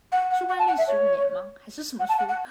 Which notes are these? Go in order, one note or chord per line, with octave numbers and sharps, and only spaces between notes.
F#5
F#5
F#5
A5
F#5
E5
C#5
F#5
A5
F#5
F#5